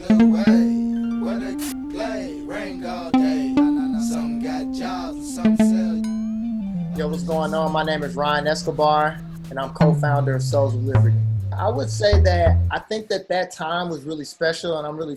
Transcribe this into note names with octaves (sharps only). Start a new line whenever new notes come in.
A3
A#3
A3
A3
A#3
C4
D4
C4
D4
C4
D4
C4
A#3
C4
C4
D4
C4
A3
A#3
C4
A#3
C4
D4
C4
A#3
A3
A3
A#3
A3
G3
F3
E3
F3
G3
F3
E3
F3
D3
E3
E3
D3
C3
A2
A2
G2
A#2
A2
E2
F2
F2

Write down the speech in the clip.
Louis. Where they play, rain all day. Some got jobs and some sell. Yo, what's going on? My name is Ryan Escobar, and I'm co-founder of Souls of Liberty. I would say that I think that that time was really special, and I'm really